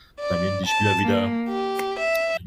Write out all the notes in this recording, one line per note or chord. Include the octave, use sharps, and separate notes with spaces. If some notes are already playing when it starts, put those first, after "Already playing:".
D5
A5
A#3
G4
E5